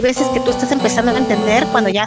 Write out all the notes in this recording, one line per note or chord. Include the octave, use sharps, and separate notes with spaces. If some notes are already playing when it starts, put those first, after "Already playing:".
B2 C4
B2 G3
B2 F#3
A2 G3
F#3
A2
G3
A2